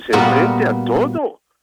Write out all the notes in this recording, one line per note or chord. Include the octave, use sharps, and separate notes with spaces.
A#2 G3 A#3 B3 F4 F#4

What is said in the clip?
se enfrente a todo.